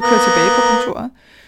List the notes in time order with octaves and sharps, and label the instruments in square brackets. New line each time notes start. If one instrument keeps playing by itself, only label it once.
[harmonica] A#3 B3 A#5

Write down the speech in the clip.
køre tilbage på kontoret,